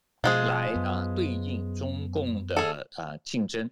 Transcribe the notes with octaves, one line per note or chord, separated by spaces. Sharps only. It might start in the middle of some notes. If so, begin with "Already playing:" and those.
B2 F3 G#3 G#4
F#2 B3
G#4 A4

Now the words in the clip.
来啊，对应中共的啊竞争。